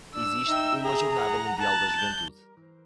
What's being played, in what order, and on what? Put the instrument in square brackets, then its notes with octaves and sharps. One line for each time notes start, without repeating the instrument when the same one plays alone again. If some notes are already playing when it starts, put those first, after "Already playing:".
[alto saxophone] D4 [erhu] E6
[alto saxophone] D#4 [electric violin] E5 G5
[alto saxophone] G#4 [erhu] A#5
[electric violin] F#5
[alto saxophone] A5 [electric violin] F#6 A6
[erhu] G6